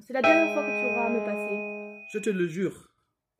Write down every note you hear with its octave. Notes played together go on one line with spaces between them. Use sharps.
G#3 E5 G5 D#7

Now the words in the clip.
C'est la dernière fois que tu auras à me passer. Je te le jure.